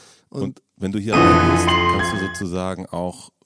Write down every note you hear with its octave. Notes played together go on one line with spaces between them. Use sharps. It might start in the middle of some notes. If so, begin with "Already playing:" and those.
F2 D3 E3 A4 D#6
C6 C7 F#7
G#6